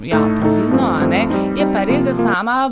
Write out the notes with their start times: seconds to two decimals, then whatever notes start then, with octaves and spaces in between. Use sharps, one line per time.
0.12 A2 A3 D#4 A4
0.41 A2 A3 D#4 A4
0.71 G2 F3 A3 C4
1.01 G2 F3 A3 C4
1.30 G3 C4 D#4
1.60 G3 C4 D#4
1.89 C3 F3 A#3 F4
2.19 A#3 F4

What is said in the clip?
ja, pravilno, a ne. Je pa res, da sama